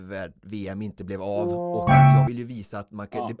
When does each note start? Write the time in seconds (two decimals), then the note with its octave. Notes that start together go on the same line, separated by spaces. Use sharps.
1.37 F3 F4
1.87 C#3 G#3 A#3 E5 G5 C#6